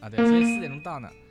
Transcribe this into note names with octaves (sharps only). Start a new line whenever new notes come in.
A#3
D#7